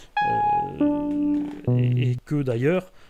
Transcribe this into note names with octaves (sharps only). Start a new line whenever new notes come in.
G#5
D4
B2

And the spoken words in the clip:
euh, et, que d'ailleurs